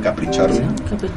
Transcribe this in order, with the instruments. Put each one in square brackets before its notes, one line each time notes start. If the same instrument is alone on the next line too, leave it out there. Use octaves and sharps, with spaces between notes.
[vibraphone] C4 G4 D5 F#5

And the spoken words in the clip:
Capricornio.